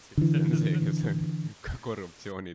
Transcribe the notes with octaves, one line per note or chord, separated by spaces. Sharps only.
D3 E3